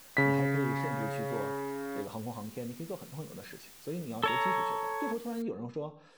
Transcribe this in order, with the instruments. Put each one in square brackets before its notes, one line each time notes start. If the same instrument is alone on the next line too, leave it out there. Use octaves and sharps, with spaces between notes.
[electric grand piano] C#3 B6
[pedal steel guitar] A4 C#5 A#5